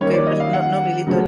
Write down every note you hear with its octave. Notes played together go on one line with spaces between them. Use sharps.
D#3 G3 A#3 C#4 C#5
D5
D#5
F5
F#5
C#3 F#3 A3 C#4